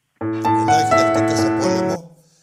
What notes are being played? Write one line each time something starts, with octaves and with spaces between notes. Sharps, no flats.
A2
A2 A5
A2 F#5
A2 E5
A2
A2
F#3